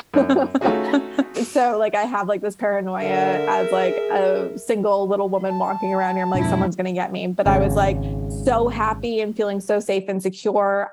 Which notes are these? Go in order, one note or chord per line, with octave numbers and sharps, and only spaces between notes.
F#2
A3 C#4 D#4 F4 F#4 G#4
D3 A#4 E5
G#4
A5
F2 G#2 B2 D4 E4
G#1 C#3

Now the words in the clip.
so like I have like this paranoia as like a single little woman walking around here. I'm like, someone's gonna get me. But I was like so happy and feeling so safe and secure.